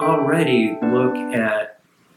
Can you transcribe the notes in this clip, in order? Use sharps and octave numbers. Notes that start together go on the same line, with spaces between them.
D4 A4 E5 G5
B3 D4 B4 D5